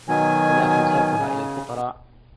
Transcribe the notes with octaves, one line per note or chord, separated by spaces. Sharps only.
B2 D#3 F#3 G#5
C#3